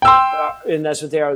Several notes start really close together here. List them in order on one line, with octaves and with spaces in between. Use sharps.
G5 E6 C6